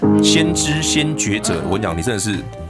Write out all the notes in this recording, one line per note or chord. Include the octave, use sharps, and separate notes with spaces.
G#2 D#3 G#3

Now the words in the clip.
先知先觉者，我跟你讲，你真的是